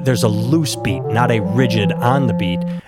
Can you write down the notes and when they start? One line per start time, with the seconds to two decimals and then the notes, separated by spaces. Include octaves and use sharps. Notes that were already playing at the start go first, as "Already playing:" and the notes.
Already playing: F3
0.45 A2
0.59 A2
0.73 A#2
0.88 C3
1.02 D3
1.16 E3
1.30 F3
1.45 G3
1.59 F3
1.78 E3
1.98 F3